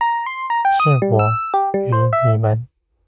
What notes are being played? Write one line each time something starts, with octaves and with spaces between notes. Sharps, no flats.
A#5
C6
A#5
G5
D#6
G3
E6
G4
G3
C5
E5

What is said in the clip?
是我与你们